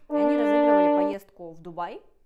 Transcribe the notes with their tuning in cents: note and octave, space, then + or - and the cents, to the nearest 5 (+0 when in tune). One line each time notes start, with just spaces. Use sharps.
D4 +0 A#4 +0